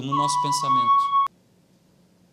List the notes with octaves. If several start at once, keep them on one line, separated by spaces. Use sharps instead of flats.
C#6
B5
C#6
C#6